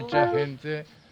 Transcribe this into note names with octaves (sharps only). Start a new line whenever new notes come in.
F4 D5 A5
A4